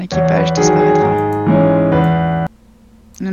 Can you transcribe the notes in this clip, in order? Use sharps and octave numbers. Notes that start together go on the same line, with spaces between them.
E2 C#5
B4
D#3 F#3 G#4
G#4
G#2
E3 G#3 C#4
E2 B4